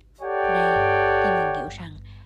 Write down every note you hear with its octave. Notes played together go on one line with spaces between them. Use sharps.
G4 A4 C#5 D5 F#5 G5